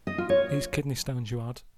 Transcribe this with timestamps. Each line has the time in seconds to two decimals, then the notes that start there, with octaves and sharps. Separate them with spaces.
0.07 D#5
0.18 F4
0.30 C#5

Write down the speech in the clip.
these kidney stones you had,